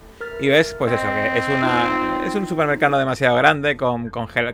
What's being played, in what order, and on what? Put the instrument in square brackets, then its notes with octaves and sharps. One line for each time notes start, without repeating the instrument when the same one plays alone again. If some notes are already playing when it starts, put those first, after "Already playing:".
[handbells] A#4 F6 A6
[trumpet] C4 [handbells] D#5
[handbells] D#4 F4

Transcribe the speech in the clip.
Y ves, pues eso, que es una es un supermercado demasiado grande con, con,